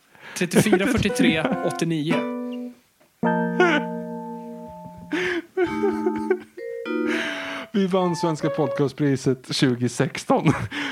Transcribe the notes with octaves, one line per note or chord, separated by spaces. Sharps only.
B4 F#5
C4 F4 F#5
B3 A4 B4 D5 A#5 B5
F3 A#3 A#4 D#5 A5 G6
A3 D#4 E4 G4 A5
A#4 C5
A#3 D#4 F4 F#4 B4
E5
A5
C#5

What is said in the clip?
34, 43, 89. Vi vann Svenska podcastpriset 2016.